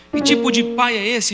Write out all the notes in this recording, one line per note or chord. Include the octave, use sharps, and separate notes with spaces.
D4
C#4
A#3